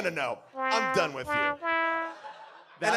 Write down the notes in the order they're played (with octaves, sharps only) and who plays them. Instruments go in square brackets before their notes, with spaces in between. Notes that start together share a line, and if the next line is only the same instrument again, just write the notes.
[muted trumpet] C4
D4
E4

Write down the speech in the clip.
no, no, I'm done with you. That's